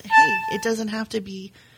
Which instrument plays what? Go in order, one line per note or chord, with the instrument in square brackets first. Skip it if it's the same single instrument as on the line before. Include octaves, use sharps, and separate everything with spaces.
[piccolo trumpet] A5